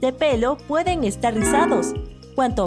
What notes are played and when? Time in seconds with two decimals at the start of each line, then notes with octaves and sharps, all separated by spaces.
1.37 A#3
1.42 G4
1.46 E4
1.51 C4
1.56 G#4